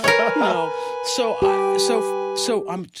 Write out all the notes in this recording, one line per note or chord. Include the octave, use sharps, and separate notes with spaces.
A#4 B4 C#5 G#5
G4